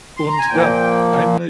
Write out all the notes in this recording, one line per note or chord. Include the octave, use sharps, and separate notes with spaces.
C6
A#5
G#5
A#2 F3 A#3 G5